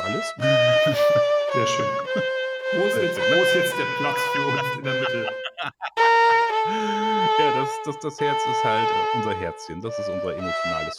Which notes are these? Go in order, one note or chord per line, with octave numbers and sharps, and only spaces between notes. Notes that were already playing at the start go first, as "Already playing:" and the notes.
Already playing: E5
D#5
D5
C#5
C5
C5
C5
B4
C5
A#4
A4
A4
D5
E5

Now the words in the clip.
alles. Sehr schön. Wo ist, Sehr jetzt, schön, ne? wo ist jetzt der Platz für uns in der Mitte? ja, das, das, das Herz ist halt unser Herzchen, das ist unser emotionales